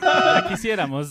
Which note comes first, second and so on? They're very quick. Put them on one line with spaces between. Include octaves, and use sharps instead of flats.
F#4 F#5 E5 D#5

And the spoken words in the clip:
Ya quisiéramos.